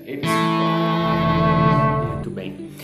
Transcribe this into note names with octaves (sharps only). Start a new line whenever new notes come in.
E3 A3
F1 D3